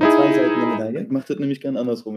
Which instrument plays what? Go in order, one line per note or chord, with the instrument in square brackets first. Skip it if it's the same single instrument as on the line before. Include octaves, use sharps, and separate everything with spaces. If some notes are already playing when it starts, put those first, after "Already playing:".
[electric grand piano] D#4 E4 G#4